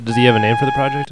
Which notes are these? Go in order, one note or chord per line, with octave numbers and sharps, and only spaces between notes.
G#5